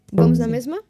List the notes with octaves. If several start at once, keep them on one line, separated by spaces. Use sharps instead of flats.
E2